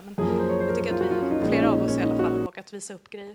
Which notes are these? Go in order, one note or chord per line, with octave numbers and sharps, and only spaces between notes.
F#2 F3 A#3 G#4
A#4
C5
C#5
C5
A#4
A#4
F4
F#4
F4
C#4
D#4
A#1 A#2 G#3 D#4
C#4
D#4
D#4
C#4
D#4
F#4